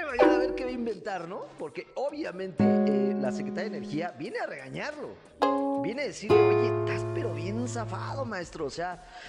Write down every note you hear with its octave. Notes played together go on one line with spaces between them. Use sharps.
D#4 E4 F#4 B4 D5 G5
G#3 F#4 C#5
C#4 G#4 C5
A2 F4 G#4 F#5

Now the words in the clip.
de mañana a ver qué va a inventar, ¿no? Porque obviamente eh, la Secretaría de Energía viene a regañarlo. Viene a decirle, oye, estás pero bien zafado, maestro. O sea,